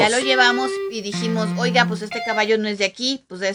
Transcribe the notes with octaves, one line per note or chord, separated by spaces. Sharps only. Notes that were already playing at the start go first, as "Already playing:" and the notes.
G4
F3
F5